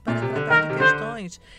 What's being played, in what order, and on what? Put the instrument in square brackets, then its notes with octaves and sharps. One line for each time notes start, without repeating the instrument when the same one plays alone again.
[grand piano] A#2
C3
D3
[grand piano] D#3 [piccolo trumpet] A#4
[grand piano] C3
[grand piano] D3 [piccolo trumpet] C5